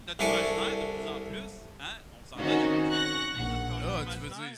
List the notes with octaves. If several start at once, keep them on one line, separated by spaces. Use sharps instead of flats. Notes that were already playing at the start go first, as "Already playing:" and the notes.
C2 D4 E4 A4 G#5 C#6
D#3 C4 C#4 F#4
C#6 F#6 A#6
A#1 F#5
B4